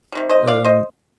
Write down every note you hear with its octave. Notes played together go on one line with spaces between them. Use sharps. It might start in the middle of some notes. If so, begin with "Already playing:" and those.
C3 D#3 G3
C5 D#5
D5 F5
C5 D#5